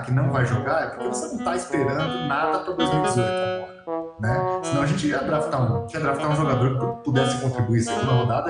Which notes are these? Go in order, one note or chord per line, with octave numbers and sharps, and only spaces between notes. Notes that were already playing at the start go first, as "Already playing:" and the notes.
C#3 B3
A#3
B3
C#3
B2 A#3
G#3
A#3
B3
C#3
C#4
B3
D#3
F#3 B3
A#3
G#3
F#3
E3
F#3
E3
D#3 A#3
E3
E3
A#3
D#3 A#3
D#3
C#4
G#3 B3
A#3
A#3 B3
B2
A#2 A#3
G#3
A#3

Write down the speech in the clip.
que não vai jogar, é porque você não está esperando nada para 2018 agora né? Senão a gente ia draftar um, ia draftar um jogador que pudesse contribuir. Segunda rodada